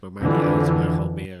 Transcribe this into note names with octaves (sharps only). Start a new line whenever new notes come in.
F2 D3 E3